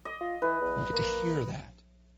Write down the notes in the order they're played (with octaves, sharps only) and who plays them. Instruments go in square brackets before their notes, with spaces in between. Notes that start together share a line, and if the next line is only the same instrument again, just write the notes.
[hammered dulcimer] D#5
[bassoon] F4
[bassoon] E3 [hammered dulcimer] B4
[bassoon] E2
A#3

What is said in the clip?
You get to hear that.